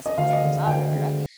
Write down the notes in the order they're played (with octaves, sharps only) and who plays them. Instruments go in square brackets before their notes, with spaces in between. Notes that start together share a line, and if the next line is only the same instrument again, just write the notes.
[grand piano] D#5
D2 F5
D#5
D3 G#3
D2 G5
D3 G#3